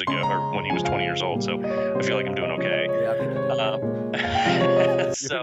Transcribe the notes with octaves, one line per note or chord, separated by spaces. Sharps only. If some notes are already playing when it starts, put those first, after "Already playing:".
C#3 G#3 C6
A#5
C#3 F3 G#3 G#5
F5
F5
A#2 G3
D#5
C#5
D#5
C3 G3 C5
D#5
F5
D#5
C#3 F3 G#3 C#5
D#5
C#5
C3 D#3 G#3 C5
C#5
A#2 G#3
F5
G5
C3 F3 G#3 F5
C#5
D#5